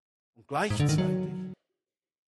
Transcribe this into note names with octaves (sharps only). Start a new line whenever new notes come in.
G#2
D3
D#3
F#3